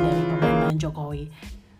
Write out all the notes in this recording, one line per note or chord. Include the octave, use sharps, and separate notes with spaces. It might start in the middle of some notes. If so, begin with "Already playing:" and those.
Already playing: C#3 E3 F4
C#3 E3 A#3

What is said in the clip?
dari pemerintahan Jokowi